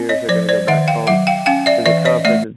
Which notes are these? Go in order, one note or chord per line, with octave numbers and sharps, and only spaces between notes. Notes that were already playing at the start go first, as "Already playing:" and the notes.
Already playing: C4
C#5 D#5
F3 C5 D5
C5 D5
D#3 E5 F#5
F5 G5
F#3 E5 F#5
F5 G5
C#4 F5 G5
D5 E5
E3 D5 E5
C#5 D#5
A3 D5 E5